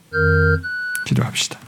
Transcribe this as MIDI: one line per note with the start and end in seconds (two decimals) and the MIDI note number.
0.13 0.54 41
0.13 0.54 51
0.13 0.54 70
0.13 0.54 89
0.13 0.54 91
0.63 1.03 90